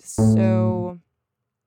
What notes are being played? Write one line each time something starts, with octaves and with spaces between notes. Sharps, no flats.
A2